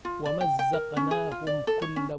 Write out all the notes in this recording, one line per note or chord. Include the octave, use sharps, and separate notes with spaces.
F4
D5
G5
G5
A#4
C#4
G#4
F4
D5
A4
C#5
C#4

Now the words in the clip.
ወመዘቅናሁም ኩለ